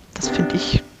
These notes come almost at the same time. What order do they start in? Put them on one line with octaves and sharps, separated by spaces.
C3 B3 D4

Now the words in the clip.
Das finde ich